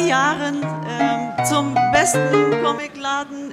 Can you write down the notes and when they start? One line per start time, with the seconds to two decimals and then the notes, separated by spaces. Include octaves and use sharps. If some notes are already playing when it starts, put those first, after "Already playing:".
Already playing: E3
0.23 C4
0.62 D#3
0.99 C#4 F5
1.38 B2 F#5
1.76 B3 F#5
1.95 F5
2.13 D3 C5
2.33 G#4
2.52 A#3 A#4